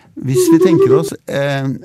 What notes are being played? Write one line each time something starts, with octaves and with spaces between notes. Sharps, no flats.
F#4
E4
F#4
E4
G4
G4